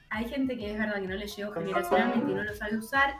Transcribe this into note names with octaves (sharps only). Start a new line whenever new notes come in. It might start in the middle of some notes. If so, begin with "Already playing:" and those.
E3
F4 F5 C6 D#6
G3 G#3 F#4 C#5 F#5
B2 D3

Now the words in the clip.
Hay gente que es verdad que no le llegó generacionalmente y no lo sabe usar,